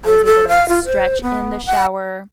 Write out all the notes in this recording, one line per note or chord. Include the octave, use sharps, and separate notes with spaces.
A4
A4
F5
F4
C5
B3
F#5